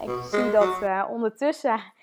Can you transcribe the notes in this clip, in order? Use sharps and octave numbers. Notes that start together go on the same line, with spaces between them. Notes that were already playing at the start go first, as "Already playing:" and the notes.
B2
G#3
F#3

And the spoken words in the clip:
Ik zie dat uh, ondertussen